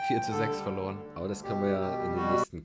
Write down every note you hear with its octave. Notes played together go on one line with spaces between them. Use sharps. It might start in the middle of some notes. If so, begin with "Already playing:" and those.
Already playing: G5
D2
D3 A4
G3
D2
D3
D3
D2
B2 G4
B2
B2 G4
G3
B2 F#4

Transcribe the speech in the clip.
vier zu sechs verloren. Aber das können wir ja in den nächsten